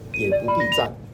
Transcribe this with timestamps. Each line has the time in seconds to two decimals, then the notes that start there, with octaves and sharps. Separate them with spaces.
0.14 D#7
0.32 D5
0.48 B5
0.60 A#6
0.72 F7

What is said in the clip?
也不避战，